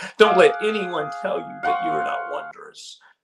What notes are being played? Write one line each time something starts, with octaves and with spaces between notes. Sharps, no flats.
G#4 F5 F#5 D6
F5 F#5 C6 C#6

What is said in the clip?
Don't let anyone tell you that you are not wondrous,